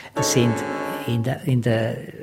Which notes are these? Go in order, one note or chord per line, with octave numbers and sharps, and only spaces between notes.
G#1 D3 C#4 D#4 A4 C#5